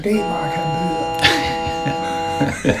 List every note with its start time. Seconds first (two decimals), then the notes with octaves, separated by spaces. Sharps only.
0.13 E3 F6